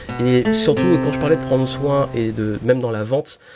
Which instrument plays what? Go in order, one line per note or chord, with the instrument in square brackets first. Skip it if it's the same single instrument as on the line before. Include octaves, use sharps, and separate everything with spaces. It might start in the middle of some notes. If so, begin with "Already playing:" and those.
[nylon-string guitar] B2
A3
C3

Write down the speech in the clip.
Et surtout, quand je parlais de prendre soin et de même dans la vente,